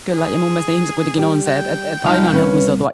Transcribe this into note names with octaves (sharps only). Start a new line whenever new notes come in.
G#4
G3 G4
G5
C2 F3 D#4 F5
C#4 E4 B4